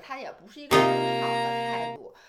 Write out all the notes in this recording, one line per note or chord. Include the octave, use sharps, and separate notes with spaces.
C3 A#3 D#4 F4 A#5